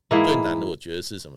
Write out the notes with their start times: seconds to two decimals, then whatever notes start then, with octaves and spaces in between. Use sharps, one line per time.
0.11 G#2 E3 A#3 E4 G#4